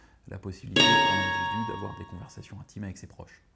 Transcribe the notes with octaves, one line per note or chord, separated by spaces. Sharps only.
C#5 A#5